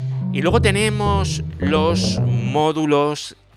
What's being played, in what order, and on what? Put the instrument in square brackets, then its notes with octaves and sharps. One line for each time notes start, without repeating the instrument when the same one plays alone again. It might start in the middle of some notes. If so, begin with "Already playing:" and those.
Already playing: [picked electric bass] C3
F#3
[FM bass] E2 [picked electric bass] C3
[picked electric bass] C3
[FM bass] E2 [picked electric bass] D#3
[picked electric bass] E2
[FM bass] F#2 [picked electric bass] F#3
[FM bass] F#2
[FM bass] G2 [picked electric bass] F#3
[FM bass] A2
[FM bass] B2 [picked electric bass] G3
[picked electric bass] G3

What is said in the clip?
Y luego tenemos los módulos